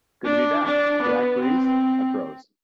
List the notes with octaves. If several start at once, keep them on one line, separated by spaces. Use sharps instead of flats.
D4
D4
B3
C4